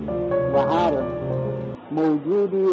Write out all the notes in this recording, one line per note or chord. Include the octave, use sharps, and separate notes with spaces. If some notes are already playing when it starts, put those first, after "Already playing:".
Already playing: D2 C3 G#3
F3 D5
C3 C#5
G#3 C#5
D2 D5
F3 D5
C3
C5
G#3